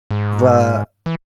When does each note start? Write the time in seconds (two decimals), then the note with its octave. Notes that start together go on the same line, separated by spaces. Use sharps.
0.11 G#2
1.06 E3